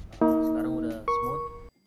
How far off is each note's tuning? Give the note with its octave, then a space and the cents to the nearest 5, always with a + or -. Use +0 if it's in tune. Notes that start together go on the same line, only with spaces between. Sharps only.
A#3 +0 D#4 +35
A#4 +25 C#6 +0